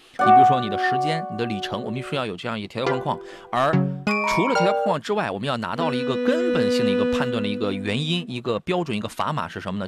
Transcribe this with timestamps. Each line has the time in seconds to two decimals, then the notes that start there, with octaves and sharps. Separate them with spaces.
0.19 F#4 D5 F#5
2.86 F4 G4 B4
3.73 C#3 F#3
4.07 G#3 D#5 C#6 D7 D#7
4.24 A#5 B5 C#7
4.55 A#4 D5 G5 F6
5.76 B3 B4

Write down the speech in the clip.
你比如说你的时间、你的里程，我们是要有这样一条条框框，而。除了条条框框之外，我们要拿到了一个根本性的一个判断的一个原因、一个标准、一个砝码是什么呢？